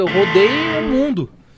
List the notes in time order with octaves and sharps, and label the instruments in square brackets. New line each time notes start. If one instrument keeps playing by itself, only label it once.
[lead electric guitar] A3 F4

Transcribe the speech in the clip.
Eu rodei o mundo